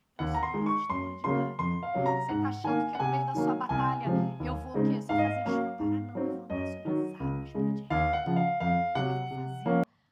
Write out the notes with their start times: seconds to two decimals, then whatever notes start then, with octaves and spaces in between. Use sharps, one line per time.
0.19 D#2 F#5
0.34 A#5
0.43 C6
0.54 D#3 G#3 D#4
0.66 C#6
0.89 F#2 C6
1.24 C#3 F#3 A#3 C6
1.59 F2 C6
1.83 F5
1.94 C3 F#3 C#4
2.06 A#5
2.29 G#2 F#5
2.64 D#3 A#3 G#5
2.95 F#5
3.00 C3 G#5
3.35 D#3 F#3 A#3
3.69 C2 G#5
4.04 C3 F3 G#3 C4
4.40 D#2
4.74 C#3 G#3 C4 D#4
5.09 G#2 F5
5.18 D#5
5.26 F5
5.45 F#3 A#3 C#4
5.80 G#2
6.15 F#3 C4 D#4
6.50 F#2 D#5
6.85 D#3 F#3
7.20 C#2
7.55 C#3 G#3
7.90 D#2 F5
8.13 F#5
8.26 C#3 F3
8.36 F5
8.60 F2 F5
8.95 C3 F#3 F#5
9.30 C3
9.65 F3 A#3 C#4